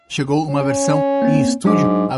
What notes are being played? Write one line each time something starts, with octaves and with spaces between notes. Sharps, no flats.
C#4
A#3 C4
G#2 F#3 D4 D6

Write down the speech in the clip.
chegou uma versão em estúdio, a